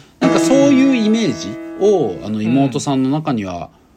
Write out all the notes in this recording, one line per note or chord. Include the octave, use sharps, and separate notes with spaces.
E3 D#4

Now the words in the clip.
なんかそういうイメージを、あの妹さんの中には